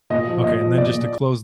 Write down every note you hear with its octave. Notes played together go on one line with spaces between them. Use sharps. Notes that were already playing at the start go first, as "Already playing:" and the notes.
A#2 D#5
F3
A#2 D#5
F3
A#2 D5
A#2